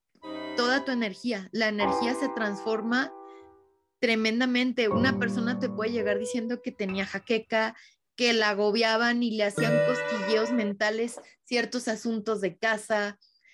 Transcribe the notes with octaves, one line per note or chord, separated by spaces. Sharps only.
F#2 C3 D#4 B5
E4 G4 B4 G#5 A#5 C6
G2 A#2 G3 C5 C#6
B4
E7
D#3 D4 F#4 B4 D5 F6 A#6 E7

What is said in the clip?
toda tu energía. La energía se transforma tremendamente. Una persona te puede llegar diciendo que tenía jaqueca, que la agobiaban y le hacían cosquilleos mentales ciertos asuntos de casa,